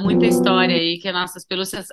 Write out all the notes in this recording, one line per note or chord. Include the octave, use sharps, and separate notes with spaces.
F3 F#3 B3 C4